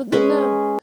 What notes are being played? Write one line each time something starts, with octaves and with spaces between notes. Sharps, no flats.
G#3 C#4 G#4 B4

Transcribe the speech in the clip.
הגנב.